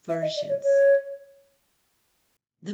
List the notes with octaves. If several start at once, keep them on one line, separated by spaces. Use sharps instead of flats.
E5
D#5
D5
C#5
C#5